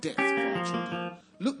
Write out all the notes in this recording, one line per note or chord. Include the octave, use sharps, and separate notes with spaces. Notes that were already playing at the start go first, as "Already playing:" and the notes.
C#4 G4
A#3
F3
A#3
F3